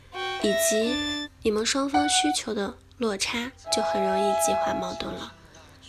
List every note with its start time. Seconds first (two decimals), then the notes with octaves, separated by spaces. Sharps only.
0.14 F#4 G5
0.43 E5 A#6
0.85 D4 A6
1.94 F#5
3.67 E5 G#5